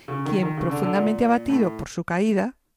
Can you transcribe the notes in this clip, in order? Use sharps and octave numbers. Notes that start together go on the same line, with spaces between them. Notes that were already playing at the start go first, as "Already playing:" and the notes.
C#3
D#3
D#3
C#3
D3
D3
A#2
A2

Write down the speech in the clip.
quien profundamente abatido por su caída,